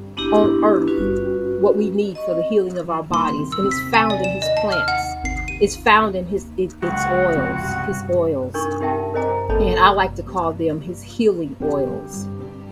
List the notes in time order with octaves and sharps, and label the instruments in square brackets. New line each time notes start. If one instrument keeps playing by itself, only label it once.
[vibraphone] B3 D4 E4 G4
C#4 F4 F#4 B4
D#5 C#6
[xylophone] C6
E6
B6
G#5
D5
E7
D#5
A5
F6
F#5
C7
D#7
[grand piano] C#2 C#3 [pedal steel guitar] F#4 [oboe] F#5
[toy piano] D4 D#4 A#4 C#6
D#4 G4 A#4 E5 G5 A5
A#4 C5 D#5 G#5 A#5 D6
A4 C#5 D#5 A5 B5